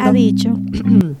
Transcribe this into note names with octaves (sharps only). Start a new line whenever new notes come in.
A2 G3 C4
A2 G3 C4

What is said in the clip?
ha dicho.